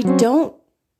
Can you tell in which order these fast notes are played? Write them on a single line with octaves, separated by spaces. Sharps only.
F#3 C4 C#4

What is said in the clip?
don't